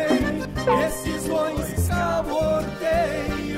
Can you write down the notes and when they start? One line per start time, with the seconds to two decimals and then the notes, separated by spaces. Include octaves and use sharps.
0.10 B3 C4 F#4
0.67 B4 A5 C6
1.77 F2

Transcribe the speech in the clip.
esses dois caborteiros.